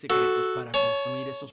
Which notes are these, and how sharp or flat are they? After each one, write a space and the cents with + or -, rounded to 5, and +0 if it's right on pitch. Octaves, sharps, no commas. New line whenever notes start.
F#4 +0 A4 -5
C#5 +10 A5 -35